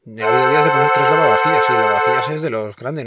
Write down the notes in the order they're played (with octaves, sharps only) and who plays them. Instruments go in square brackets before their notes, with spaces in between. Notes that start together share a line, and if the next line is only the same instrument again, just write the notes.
[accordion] A4 C5 F#5